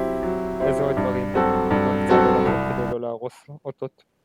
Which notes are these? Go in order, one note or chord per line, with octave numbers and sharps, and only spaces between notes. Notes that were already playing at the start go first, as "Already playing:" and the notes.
Already playing: F#3 C4 E4 G4
F#3
C4 E4 G4
G2
F#3 C4 F#4 A4
G2
F#3 C4 F#4 A4
C2